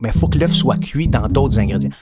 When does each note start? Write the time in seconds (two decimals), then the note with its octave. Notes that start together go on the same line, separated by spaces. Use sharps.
0.15 D2 G2 E3
0.42 E3 G3
1.05 B1 E2 G#2
1.29 G1 F#2 C#4
1.48 C#2 A2 G#3
1.71 C#3 G#3